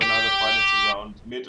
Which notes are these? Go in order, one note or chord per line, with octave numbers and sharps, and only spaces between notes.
G4